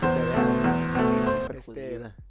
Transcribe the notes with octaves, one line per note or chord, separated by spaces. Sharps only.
E2 C5
B2 A3
E2
B2 A3
C5